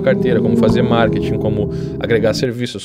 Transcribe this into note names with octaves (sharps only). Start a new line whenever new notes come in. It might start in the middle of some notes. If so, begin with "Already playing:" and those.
Already playing: E2 F#3 G3
B2 G#3
E2 A#3
A#3
F#3
A3
E2 G#3
E3
C#2
C3
C#2
E3
C#2
D3
A1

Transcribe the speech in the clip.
carteira, como fazer marketing, como agregar serviços,